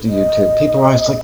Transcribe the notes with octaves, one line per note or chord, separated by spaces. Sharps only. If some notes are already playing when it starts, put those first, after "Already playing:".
D#5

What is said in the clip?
to YouTube. People are always like,